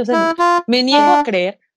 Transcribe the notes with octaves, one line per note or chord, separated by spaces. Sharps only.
E4
F4
D4